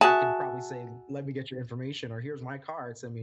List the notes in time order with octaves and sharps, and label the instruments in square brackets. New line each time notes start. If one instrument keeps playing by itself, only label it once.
[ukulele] F#4 A5 [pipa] G#4 E5